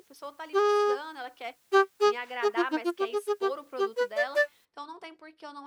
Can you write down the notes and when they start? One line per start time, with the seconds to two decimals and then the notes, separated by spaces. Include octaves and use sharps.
0.53 G4
0.59 G#4
1.72 G4
2.00 G#4
2.42 G#4
2.56 F4
2.71 D#4
2.84 F4
2.99 G4
3.12 G#4
3.27 G#4
3.41 G4
3.78 G4
3.97 B4
4.16 D5
4.35 D5